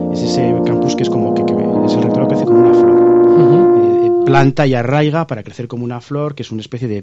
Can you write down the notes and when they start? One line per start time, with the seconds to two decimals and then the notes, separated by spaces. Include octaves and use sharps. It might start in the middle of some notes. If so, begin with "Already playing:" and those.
Already playing: F2 F3 A#3 D4
0.25 F4
0.98 A#2 F3 G#3 B3 F4
1.72 D#4
2.09 D#4
2.47 B2 A#3 D4 F4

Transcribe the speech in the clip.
Es ese campus que es como que, es el rectorado que hace como una flor. Eh, eh, planta y arraiga para crecer como una flor, que es una especie de